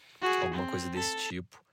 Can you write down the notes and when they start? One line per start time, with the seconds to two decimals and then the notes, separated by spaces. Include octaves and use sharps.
0.22 F#4 G#4
0.54 C4
0.96 A4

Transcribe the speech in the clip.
alguma coisa desse tipo.